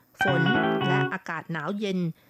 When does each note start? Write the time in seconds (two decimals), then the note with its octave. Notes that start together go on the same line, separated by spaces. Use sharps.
0.21 G5
0.28 C#3 F#4 F#5
0.46 F#4 F#5
0.54 E3 A3 C#4
0.63 G4 G5
0.81 C#3 F#4 F#5